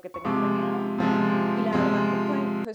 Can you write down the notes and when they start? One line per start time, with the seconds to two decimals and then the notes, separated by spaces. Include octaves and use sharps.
0.14 C#6
0.25 C3 F3 G#3 D6
0.98 C3 F3 G#3
1.73 C3 F3 G#3